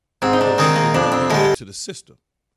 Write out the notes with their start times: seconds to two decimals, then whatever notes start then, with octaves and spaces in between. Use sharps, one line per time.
0.22 G#2 C4
0.33 D#4
0.41 D4
0.58 D#3 G#3 C4 D#4
0.76 A#3
0.94 F2 D4
1.12 C4
1.30 D3 G3 G#3